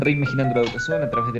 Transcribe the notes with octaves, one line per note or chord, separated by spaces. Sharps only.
D7
F6
F5
C#7
F#6
D5
D6